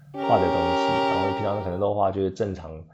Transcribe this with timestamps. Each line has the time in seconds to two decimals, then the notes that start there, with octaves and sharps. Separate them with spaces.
0.16 C#4 G4 A#4